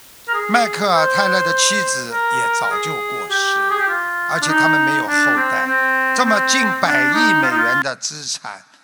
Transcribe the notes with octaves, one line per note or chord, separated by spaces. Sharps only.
A#4
G#4
C5
A#4
A#4
G#4
G4
G#4
G4
F4
D4
D#4
D4
C4
C4
C4
D4
D#4
F4
D#4
F4